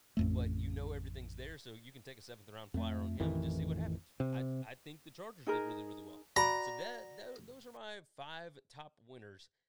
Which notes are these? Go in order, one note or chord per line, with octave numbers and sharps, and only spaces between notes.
A1 F2 A3
F2 A3
A1 F2 D#3 E3
C3
D#4 G#4 A#4
F#4 D5 A#5 B5